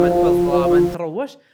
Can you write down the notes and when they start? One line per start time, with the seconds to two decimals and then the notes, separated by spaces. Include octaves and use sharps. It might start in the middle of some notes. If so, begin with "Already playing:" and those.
Already playing: F3
0.52 F3